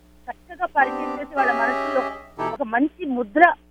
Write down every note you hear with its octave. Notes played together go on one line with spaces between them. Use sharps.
B3 C4 D4 G4
C#4 G4 G#4 D#5 E5
B2 E3 D#4 E4 G4 A4